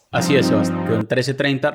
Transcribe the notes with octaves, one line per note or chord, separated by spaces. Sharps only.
G2 F3 C4 D#4